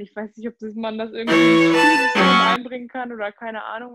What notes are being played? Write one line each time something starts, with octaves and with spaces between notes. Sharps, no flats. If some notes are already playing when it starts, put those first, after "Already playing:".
E3 C#5
B4 A5
F#3 C#4